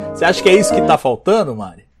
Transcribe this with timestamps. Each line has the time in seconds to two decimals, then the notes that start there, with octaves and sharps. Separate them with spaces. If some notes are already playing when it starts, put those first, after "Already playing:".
Already playing: F#2 D#3 G#3 D#5
0.37 B4
0.48 D5
0.59 D#5
0.70 D#2 D#3 A#3 F5